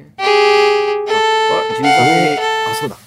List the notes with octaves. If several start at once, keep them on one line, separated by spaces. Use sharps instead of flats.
G4 G#4
A4
F5 F#5
A4